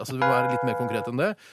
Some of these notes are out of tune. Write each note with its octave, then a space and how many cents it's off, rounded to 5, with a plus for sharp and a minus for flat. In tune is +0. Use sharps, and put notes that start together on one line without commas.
B4 +0 F5 +0 G#5 +10